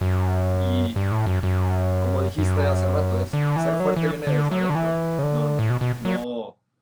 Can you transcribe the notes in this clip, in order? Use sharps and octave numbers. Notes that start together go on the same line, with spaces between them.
F#2
G2
A2
F#2
F#2
F#2
D3
E3
F#3
E3
D3
F#3
D3
E3
C#3
D3
A2
B2
B2
F#3